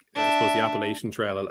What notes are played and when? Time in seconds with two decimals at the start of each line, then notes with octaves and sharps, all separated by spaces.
0.15 D4 E5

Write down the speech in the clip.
I suppose the Appalachian Trail.